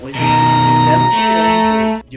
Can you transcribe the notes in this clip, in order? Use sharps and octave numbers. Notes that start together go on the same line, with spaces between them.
B2 D#3 A#5
A3